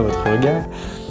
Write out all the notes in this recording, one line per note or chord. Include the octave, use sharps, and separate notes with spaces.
F#4 A4
D4 F#5 G#5
F#4
A4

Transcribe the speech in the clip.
votre regard.